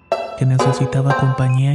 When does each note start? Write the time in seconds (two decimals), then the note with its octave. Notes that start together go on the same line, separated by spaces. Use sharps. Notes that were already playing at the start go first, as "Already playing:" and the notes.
0.12 E5
0.59 B3 G#4 B4
1.10 C4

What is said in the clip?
que necesitaba compañía